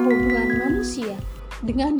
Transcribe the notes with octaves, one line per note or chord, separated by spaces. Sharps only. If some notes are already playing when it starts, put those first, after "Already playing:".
Already playing: B3 F#4
B6
B6
G#6